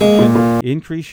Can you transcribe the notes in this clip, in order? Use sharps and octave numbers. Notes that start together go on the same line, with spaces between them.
G#3 A#3
A#2
A#2